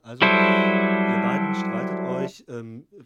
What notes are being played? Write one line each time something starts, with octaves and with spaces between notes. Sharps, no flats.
F#3 G3 E4 A4 C5